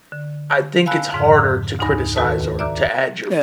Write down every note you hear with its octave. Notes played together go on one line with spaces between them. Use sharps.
D3
F5 G#5 A5 B5 E6 F#6
F2 G#2 C#3 F3
D2 G#2 D#4 G#5 B5 A#6
E2 D#3 F#4 A4 B4 A5
D5 E5 A#5 D6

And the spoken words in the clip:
I think it's harder to criticize or to add your Yeah.